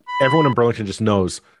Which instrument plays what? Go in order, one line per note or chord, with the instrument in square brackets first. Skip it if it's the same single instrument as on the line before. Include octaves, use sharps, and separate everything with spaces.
[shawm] B5